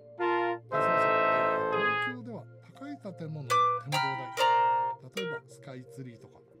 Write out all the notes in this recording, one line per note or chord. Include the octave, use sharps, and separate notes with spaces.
F4 A#4 A5
A1 D#4 A4 C5 E5
G#4
B4 D6
G5 A#5 B5 F6
A#4 C5 D5 A#5
A#4